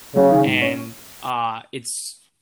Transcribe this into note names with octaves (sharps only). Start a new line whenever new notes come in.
C#3 F#3
D#3
G#2
C#4